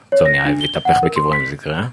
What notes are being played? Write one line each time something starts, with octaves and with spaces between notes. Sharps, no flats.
C#5
A#6
D4
G7
F#5
A#4
C6
B6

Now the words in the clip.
סוני אייב יתהפך בכיוון זה יקרה.